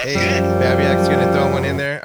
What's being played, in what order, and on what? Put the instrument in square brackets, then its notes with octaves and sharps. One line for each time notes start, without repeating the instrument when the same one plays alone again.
[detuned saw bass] F#2 [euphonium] F3 [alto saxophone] G3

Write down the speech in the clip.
That's hey, good. Babiak's gonna throw one in there.